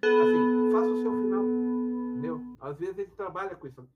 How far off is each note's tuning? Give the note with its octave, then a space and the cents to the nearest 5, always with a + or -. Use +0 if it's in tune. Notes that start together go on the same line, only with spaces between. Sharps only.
B3 +0 A4 -35